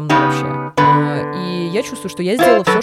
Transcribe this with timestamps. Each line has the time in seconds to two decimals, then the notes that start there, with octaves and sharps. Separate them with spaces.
0.09 C#3 B3 D#4 G4
0.77 D3 B3 B4
2.39 E4 F4 C5
2.67 F#3 A4 B4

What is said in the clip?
мной вообще. Э, и я чувствую, что я сделала все,